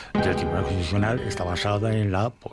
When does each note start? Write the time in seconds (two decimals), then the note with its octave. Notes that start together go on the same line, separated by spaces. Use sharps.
0.15 C#2 B2 G#3 G5
0.98 E2 B2
1.17 G3